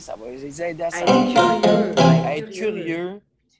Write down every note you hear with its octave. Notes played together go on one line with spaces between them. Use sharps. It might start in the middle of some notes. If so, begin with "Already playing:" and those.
G2 B3 C4
A#3 F4 A#4
F3 G#3
C3 E3 C4 G#5